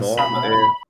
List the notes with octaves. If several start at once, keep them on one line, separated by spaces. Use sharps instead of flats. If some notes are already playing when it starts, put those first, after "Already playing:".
B5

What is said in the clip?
norma, é,